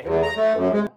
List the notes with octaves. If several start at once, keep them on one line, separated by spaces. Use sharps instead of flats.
E2
A#5
A3
F#2
G#3